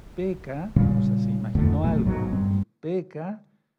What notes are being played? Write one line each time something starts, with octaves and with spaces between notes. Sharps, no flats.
A#2 C#3 G3 C4
F2 G#2 D3 A3
A1 B2 F#3 A3
B1 G#2 B2 F#3
G2 G3 C4